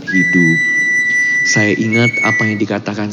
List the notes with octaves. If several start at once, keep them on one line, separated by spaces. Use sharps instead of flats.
G#6
B6
C#7
C#7
B6